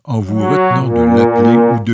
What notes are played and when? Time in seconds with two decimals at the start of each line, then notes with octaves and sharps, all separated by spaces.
0.24 F#3
0.72 A#2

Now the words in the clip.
en vous retenant de l'appeler ou de